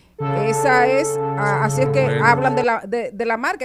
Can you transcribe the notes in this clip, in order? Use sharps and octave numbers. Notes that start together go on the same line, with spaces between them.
C#3 A4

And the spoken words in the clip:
Esa es, ah, así es que hablan de la, de, de la marca.